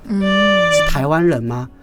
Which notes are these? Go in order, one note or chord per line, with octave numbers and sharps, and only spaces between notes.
D5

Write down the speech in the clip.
嗯，是台湾人吗？